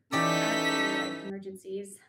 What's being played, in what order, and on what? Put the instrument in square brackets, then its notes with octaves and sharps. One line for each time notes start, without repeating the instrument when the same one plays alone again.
[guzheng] E3 G4 D5 [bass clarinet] C#4 [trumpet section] D#4 A4 [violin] B6